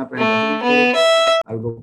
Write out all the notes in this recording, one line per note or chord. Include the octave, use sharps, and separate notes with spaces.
A3
B3
E5